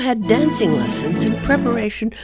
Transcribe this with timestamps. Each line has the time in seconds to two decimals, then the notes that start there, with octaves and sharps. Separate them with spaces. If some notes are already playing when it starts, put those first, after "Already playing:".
0.20 A2 E3 B3 E4 B4 B5
0.50 A2 G#3 B3
0.80 D#3 F#3 A3 E4 A4 A5
1.10 G#2 E3 A3 C#4
1.41 A2 F#3 C#4 E4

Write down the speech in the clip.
had dancing lessons in preparation